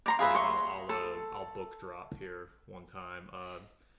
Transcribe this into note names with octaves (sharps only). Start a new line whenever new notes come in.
D5 A#5 C6
F4 G#4 B4 E5
C6 C#6
A4